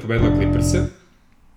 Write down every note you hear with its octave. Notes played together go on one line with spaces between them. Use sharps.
F1 D4